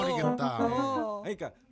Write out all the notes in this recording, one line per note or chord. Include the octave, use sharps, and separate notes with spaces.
D#3 B3
B3
A#3 C#4
C#4
D#4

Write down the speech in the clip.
파버리겠다 어. 그러니까